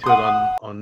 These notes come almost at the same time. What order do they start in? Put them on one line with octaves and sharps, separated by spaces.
C6 D#6 F#5